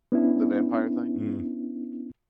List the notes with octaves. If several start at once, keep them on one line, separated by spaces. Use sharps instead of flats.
B3 C#4 D4 E4